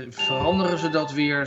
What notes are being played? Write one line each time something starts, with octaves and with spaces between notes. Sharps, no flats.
G3 A5 F7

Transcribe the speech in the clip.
veranderen ze dat weer.